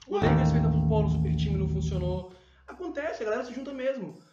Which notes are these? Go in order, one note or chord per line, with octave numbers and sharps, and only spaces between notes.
A1 D#2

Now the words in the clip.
O Lakers fez a Paulo Super Time e não funcionou. Acontece, a galera se junta mesmo.